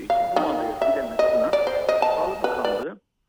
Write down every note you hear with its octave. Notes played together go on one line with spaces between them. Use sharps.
F5
D#3
E5
D#5
D5
C5
D#5
A5
B4
D5